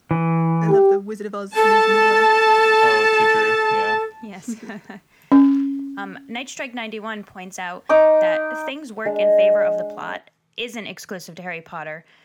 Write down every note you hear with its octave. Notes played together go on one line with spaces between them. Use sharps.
E3
G4
A4 A5
C#4
D#4 D6
G#3 D4